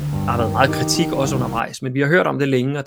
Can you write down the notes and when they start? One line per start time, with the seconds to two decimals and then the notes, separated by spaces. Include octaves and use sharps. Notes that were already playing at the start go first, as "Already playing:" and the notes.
Already playing: D2
0.13 G2
0.39 D#3
0.67 D#3 D#4 G4
0.95 D#3
1.23 C2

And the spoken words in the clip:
Der har været meget kritik også undervejs, men vi har hørt om det længe, og